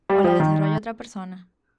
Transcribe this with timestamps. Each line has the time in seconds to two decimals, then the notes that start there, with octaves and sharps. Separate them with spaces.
0.10 G3
0.24 F3
0.40 D#3